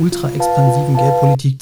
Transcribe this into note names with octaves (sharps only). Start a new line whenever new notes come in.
F4
B4 F5 A5
F4
B4 F5 A5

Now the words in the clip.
ultra expansiven Geldpolitik